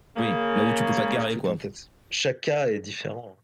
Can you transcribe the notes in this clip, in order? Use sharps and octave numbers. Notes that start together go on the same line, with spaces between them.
C#3 A#3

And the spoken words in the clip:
Oui, là où tu peux pas te garer, quoi. Chaque cas est différent.